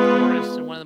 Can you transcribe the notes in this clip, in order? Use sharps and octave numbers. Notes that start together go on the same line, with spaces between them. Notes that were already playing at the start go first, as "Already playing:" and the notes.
Already playing: G#3 B3 F4 B4